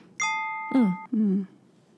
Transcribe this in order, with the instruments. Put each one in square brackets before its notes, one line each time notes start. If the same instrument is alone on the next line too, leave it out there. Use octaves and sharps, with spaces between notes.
[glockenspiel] A5 D#6 C7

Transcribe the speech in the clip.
Mm. Mm.